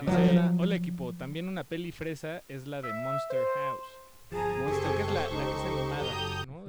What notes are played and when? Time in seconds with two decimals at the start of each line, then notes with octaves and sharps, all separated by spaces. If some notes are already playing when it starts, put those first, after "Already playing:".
0.07 F3 F#3
2.83 E5
3.30 C5
4.32 G1 F3 G#4 A5 A#5
4.68 F#1 G4 A4 C5 C#6
5.31 C#2 D#4
6.01 F#1 F#3 A#5 D#6 G6